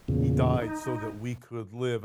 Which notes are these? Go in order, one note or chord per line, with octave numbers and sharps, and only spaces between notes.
E2 A#2 C#3
D#4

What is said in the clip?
he died so that we could live.